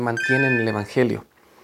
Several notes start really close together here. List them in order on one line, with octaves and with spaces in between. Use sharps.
G6 D#7 A6